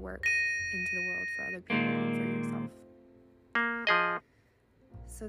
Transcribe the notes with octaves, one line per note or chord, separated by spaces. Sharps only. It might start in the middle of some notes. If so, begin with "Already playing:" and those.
A#6 D#7
A#2 D#3 G#3 A#3
A#3
F3 G#4 D#5